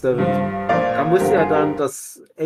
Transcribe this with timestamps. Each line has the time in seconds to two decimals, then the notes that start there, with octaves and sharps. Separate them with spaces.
0.18 G2 F3
0.69 A#2 F3 D5 F5
1.20 G2 D3 F3 G4 A#4
1.37 F4 G#4
1.54 G4 A#4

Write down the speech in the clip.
Da, Mhm. Da muss ja dann das,